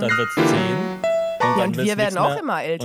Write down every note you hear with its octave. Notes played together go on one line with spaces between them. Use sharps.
D#6 F6 F#6 A#6 C7
D3 E3 A#3 E4 F4 G4
F#3
E5
B4 A5 A#5 C#6 D6 A#6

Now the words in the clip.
dann wird es zehn und, ja, und wir werden auch mehr, immer älter.